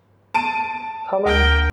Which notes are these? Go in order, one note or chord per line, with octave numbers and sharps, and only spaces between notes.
A5 D7 D#7
D2 A#3 A#4 G5